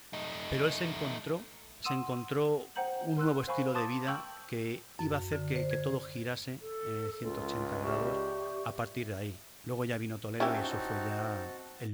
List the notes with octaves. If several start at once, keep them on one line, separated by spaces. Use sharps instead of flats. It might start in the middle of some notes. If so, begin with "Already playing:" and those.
A3 D#4
F#5 C6 D#6 E6 D#7 E7
C5 F#5 G5 A#5 G6 F#7
A#4 C6 E6 F#6
C5 F5 G#5 B5 C#6
A5 C6 D6 D#6 A6
G5 C#6 E6 G6 F#7
F#2
D3
C5
G#6
A4
C#2 F4
G4 D5 E5 C#6
C4 C#4 D#4 E4 F#4 G4 A5